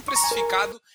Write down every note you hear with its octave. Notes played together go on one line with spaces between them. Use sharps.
C#6
A#5
G#5
A#4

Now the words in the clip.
precificado